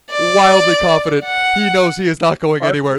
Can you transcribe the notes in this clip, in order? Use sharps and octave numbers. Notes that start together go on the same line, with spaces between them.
D5
F#5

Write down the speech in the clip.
wildly confident. He knows he is not going anywhere.